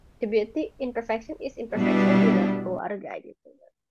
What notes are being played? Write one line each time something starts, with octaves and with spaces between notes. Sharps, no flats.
B2 G3 B3 D4 E4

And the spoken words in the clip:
the beauty in perfection is imperfection di dalam keluarga gitu